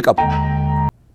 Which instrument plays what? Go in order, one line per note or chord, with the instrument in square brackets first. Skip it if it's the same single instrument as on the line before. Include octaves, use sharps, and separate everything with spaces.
[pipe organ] D#2 D3 G#3 [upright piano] G5 A#5